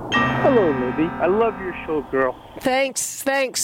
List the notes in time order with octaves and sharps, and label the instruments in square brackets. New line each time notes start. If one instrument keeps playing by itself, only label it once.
[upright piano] D#1 C3 D6 A#6 E7 G7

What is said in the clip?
Hello, Libby. I love your show, girl. Thanks, thanks.